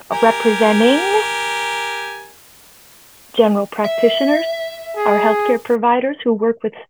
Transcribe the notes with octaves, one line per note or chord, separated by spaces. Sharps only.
G4 A#4 G#5
E5
G#4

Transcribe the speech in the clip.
representing general practitioners, our healthcare providers who work with